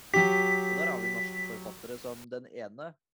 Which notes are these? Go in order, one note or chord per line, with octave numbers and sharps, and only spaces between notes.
F#3 G4 B6